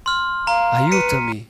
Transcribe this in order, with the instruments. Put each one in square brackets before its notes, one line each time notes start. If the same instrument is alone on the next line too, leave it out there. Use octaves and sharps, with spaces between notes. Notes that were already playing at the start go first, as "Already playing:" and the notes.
[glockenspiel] C6 F6
[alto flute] F5 [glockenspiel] A#5
[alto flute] B4 [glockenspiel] B6 C#7 D#7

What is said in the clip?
Aiutami